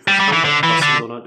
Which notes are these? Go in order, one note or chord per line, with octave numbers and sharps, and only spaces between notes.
G3
G3
E3
D3
E3
D3